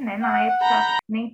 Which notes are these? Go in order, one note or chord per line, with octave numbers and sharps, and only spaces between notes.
F#5
A#5 B5 G6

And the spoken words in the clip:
né? Na época, nem